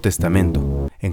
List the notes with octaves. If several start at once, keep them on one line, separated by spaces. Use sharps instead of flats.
E2
C#2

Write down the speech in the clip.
Testamento, en